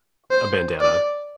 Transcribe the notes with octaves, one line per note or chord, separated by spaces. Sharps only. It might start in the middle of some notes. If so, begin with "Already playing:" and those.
C5
D5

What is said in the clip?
a bandana.